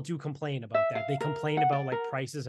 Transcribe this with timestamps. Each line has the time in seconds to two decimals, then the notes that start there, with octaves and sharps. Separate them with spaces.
0.74 E5
0.95 F5
1.20 A#4
1.57 F#5
1.72 D5
1.92 A#4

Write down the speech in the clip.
do complain about that. They complain about like prices